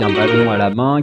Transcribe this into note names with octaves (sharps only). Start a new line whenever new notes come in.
G4
D#4
F#4
D#4
A#4